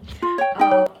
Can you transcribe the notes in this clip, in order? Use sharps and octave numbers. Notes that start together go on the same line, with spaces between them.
F4
C#5 G5
D#4 G5
C#5